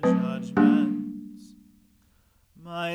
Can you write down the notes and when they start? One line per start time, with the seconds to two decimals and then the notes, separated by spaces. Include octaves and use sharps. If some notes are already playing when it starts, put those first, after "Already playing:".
0.03 F#3 A3 C4 B4
0.57 G3 G#3 A#3 D4 G4 G#4